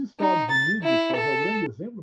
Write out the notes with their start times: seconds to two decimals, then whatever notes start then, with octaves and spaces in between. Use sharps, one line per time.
0.20 D#4
0.51 A6
0.83 E4
1.17 A4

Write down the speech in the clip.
Estados Unidos, para usar o grande exemplo,